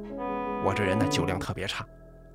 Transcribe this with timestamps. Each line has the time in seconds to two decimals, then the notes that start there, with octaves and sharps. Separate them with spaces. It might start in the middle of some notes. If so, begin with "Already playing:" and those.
Already playing: G#3
0.10 C#4
0.19 B3
0.28 G#3
0.46 G#3
0.64 F4
0.82 C#4
1.01 D3
1.18 D3